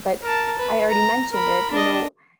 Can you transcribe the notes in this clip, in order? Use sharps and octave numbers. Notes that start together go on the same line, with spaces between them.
A#4 A5
B4
A#5
A#4 B5
D4 D#5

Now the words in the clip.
But I already mentioned it. You know,